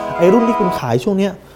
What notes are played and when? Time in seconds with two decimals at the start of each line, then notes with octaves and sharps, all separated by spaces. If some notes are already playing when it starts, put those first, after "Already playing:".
Already playing: G#3 B3 E4
0.15 F5
0.27 E5
0.38 G#3 B3 E4 D#5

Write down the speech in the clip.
ไอ้รุ่นที่คุณขายช่วงเนี้ย